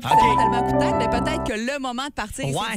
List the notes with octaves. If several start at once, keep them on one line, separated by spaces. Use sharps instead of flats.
A5
C2 B5
A5
G3
F#5
C3
D5
C2 E5
C2 E5